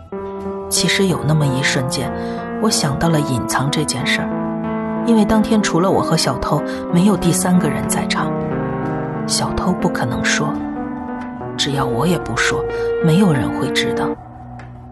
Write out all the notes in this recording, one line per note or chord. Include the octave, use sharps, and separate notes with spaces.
G3
G3
G3
A#2
F3
F3
A#3
A#3
A2
E4
E4
B3
A3
E3
A3
E3
C4
G3
D#4
G3
C4
F#3
F#3
A3
F#3
D#3
C3
D#3
A3
F4
C4
A3
D4
B3
B3
B2
A#4
F4
A#4
A#4
A#3
D4
A#3
D4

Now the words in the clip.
其实有那么一瞬间，我想到了隐藏这件事儿，因为当天除了我和小偷，没有第三个人在场。小偷不可能说。只要我也不说，没有人会知道。